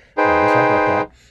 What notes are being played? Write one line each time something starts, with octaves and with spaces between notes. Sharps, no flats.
D#4 G#4 B4 C5 G5